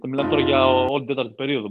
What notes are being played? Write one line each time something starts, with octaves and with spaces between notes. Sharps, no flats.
F#1 D#4 F4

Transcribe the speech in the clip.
Μιλάμε τώρα για όλη την τέταρτη περίοδο.